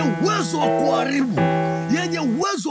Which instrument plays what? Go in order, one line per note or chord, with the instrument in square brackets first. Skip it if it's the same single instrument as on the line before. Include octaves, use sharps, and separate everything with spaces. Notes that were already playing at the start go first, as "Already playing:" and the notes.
Already playing: [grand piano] E3
[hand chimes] E4 A#4 C#5 E5 G5
[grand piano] E3 [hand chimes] G4 C#5 G5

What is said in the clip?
uwezo wa kuharibu yenye uwezo